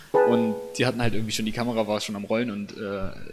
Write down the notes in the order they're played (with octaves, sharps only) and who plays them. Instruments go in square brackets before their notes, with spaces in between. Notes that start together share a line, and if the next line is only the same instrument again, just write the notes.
[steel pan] G#4 B4 G5 A5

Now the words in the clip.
Und die hatten halt irgendwie schon, die Kamera war schon am Rollen und äh,